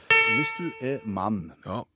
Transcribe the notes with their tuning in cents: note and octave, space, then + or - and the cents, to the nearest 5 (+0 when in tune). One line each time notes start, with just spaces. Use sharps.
A4 +30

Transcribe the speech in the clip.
Hvis du er mann Ja.